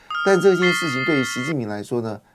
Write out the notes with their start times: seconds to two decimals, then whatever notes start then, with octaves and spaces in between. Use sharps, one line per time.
0.10 D#6 F6
0.62 C#6 A6 B6 C7 G7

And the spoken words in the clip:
但这件事情对于习近平来说呢？